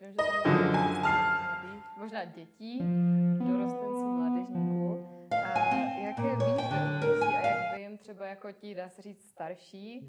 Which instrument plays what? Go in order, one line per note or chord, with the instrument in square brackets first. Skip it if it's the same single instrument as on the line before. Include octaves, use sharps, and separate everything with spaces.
[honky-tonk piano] D#5
[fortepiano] F#2 D3 F3
[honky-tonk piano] G#5
A5 F6 C7
[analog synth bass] F3
B3
F3
[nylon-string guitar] F5
G#5
C4
A#2
C#5
G5
D3
A#4
G#5
F5